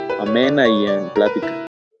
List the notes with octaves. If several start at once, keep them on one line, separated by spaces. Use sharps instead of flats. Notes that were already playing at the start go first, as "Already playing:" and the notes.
Already playing: E4 G4
B4
C#5
D5
C#5
D5
A#4
B4
E4